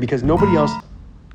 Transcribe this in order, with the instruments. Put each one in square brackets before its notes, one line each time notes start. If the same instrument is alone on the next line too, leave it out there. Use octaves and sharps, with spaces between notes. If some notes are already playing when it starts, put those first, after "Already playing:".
[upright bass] G#1 D#4
[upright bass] F3 A3 [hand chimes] A#5 B5 F6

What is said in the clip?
Because nobody else